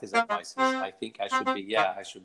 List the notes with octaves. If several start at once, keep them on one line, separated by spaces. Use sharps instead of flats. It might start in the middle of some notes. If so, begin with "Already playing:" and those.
A#3
G#3
C4
C4
C4
D#3